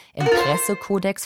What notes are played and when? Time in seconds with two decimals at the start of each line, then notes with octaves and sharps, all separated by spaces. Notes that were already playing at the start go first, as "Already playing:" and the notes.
0.20 F#4
0.26 A#4
0.32 F4
0.37 C5